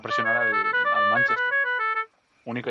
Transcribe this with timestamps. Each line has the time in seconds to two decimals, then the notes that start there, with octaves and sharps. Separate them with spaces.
0.10 D5
0.25 C#5
0.39 C#5
0.53 A4
0.63 A4
0.73 B4
0.85 D5
0.95 D5
1.16 C#5
1.28 A4
1.37 B4
1.51 C#5
1.65 B4
1.79 A4
1.96 A4